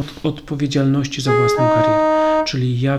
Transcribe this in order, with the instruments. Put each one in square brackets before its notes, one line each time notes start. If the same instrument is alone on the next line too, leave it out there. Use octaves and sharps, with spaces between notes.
[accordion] G#4
D#4